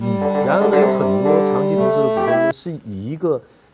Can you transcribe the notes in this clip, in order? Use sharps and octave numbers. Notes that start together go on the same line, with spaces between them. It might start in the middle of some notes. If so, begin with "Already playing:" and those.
Already playing: G3
D3
D3
C3
D3
D3 G3
C3
C3
D3
A3
G4
E4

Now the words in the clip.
嗯，然而呢，有很多长期投资的股东呢，是以一个